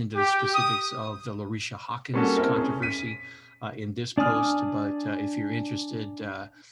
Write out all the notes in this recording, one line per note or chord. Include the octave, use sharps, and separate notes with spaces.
G4
D#6
G3 A#3 C#4 F#4 A4
C4 E4 A4 A#4
C#4 G#4
B6 D#7
D4 D5 G#5 D#6 F6